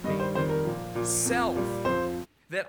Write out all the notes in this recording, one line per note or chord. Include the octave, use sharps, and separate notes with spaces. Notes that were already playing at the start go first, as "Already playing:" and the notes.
G2 D#3 G3 D#5
C5
F2 D#3 G3 C5
A#4
A#2 F3
A#2 F3
F2 F3
A#2 G3
F2 F3 C5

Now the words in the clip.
me. Self, that